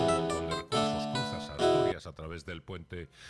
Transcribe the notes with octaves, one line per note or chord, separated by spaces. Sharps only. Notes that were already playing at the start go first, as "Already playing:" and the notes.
Already playing: E2 C3 E3 B3
E5
D5
C5
D3 A3 D4 A4
B4
E2 B2 B3 E4